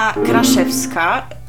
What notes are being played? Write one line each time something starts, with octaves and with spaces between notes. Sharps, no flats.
G#2
A#3
A#2
C4